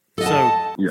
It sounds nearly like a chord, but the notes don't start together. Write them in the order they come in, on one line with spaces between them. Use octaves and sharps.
A4 D#5 F#5 A5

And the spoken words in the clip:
So yeah.